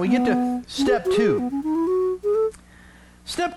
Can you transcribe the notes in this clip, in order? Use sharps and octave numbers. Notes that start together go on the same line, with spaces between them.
B3
C#4
G#4
F#4
G#4
B3
C#4
D#4
E4
F#4
G#4
A4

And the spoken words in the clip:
we get to step two. Step